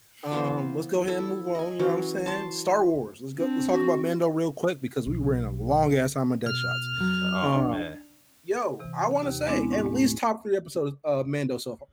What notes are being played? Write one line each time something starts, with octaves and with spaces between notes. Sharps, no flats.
E3 B3 C5 F5
E4 A4
D#5 G#5
E3 F#3 C#4
A5 C6
C4 D4
F#4
B1
B2 F6
F2 F#3
C2 D4
C3 E3
D#2 C3 G4
G#3 B3 C4 D4 E4
A2 G#3 G4
A3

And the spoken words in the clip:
Um, let's go ahead and move on. You know what I'm saying? Star Wars. Let's go. Let's talk about Mando real quick because we were in a long ass time on dead shots. Oh Uh, man. Yo, I want to say at least top three episodes of Mando so far.